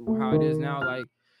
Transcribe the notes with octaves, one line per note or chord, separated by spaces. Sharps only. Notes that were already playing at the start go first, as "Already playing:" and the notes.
A3
D#3
F6